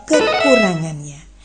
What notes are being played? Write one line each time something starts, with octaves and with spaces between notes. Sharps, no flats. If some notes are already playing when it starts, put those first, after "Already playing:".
B4
A4
D#5
F#5
E5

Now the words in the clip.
kekurangannya.